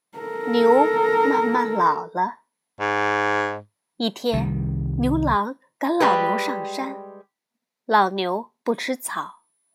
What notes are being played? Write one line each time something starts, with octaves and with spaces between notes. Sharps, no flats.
A4 A#4
G#2
C2 D#3 G3
G3 G#3 G4 B4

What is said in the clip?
牛慢慢老了。一天，牛郎赶老牛上山，老牛不吃草，